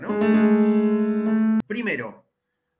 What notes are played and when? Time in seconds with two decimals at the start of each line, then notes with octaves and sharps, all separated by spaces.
0.09 G#3
0.21 A3
0.34 G#3
1.26 A3